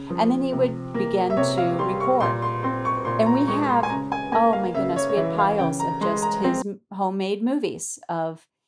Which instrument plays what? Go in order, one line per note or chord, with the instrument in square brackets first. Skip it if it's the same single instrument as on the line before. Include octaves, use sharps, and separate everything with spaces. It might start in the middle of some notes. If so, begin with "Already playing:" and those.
Already playing: [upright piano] C#3
F3
C3
A#3
E5
C3 C#5
F5
G3 C6
C#6
A#2 C6
C6
C4 C6
C#6
A#2 C6
A#5
G#3 C#6
C6
G#5
C#3 A#5
G#5
A#3 G#5
F5
C#3 E5
C#5
C#5
E3 E5
F5
C#3 G5
A#5
G#3 C6
A#5
C4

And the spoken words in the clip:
and then he would begin to record. And we have, oh my goodness, we had piles of just his homemade movies of,